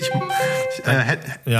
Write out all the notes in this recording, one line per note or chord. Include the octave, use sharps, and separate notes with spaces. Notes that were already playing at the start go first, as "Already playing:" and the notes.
C5
G5
F#4
G5
C5